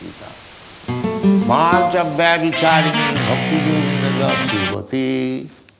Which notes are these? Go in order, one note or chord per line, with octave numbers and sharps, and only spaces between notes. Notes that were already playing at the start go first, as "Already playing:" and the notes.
B2
A3
G3
A#3
F4
C5 E5
E3
A#3 B3
B1
C#2 C4
G3 A5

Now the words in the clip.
Gita. Mancha Vyavicharini Bhakti Yogina Srivati.